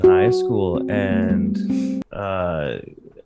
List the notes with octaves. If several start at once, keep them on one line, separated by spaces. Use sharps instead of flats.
F#4
F#4
C4
B3
A3
G3
A3
C4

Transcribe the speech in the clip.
high school, and uh,